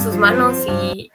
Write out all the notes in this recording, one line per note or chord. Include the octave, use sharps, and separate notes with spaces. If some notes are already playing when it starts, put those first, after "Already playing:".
Already playing: G2
F3
C4
C4
G2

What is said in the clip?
sus manos y,